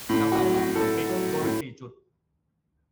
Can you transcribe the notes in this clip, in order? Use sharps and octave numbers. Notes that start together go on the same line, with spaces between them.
A2
F#4
F#3
F#4
A2 A4
F#3
A2